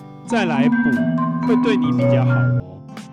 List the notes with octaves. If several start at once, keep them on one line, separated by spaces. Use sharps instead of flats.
A#3
B3
G6
E3
C6
B3
C#4
B2
C#5
F6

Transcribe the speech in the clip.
再来补会对你比较好哦。